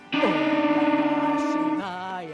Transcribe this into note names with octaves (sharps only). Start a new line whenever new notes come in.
D4 D#4